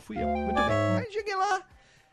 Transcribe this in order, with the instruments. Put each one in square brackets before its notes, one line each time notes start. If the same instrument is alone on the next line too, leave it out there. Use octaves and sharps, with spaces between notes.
[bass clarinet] D2 [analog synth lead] F5
[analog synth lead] G5
[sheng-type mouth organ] D5 G#5 D6
[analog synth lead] G#2 [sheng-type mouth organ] C#5 E5
[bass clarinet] F#3